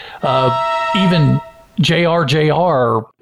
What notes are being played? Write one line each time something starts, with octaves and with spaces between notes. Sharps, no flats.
E5 A#5